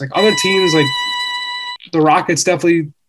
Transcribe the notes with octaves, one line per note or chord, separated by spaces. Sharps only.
B5 B6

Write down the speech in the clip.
Like other teams, like the Rockets definitely